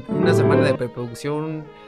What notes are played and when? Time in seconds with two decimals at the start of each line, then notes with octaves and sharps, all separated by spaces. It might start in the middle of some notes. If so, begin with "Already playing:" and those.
0.09 F#3 A3
0.23 A2 G4
0.38 F#3 A3 E4
0.53 C4